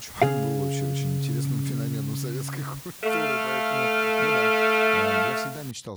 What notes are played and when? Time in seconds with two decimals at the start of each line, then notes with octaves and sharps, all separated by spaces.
0.22 C#3 G#4 F5
3.04 A3 F5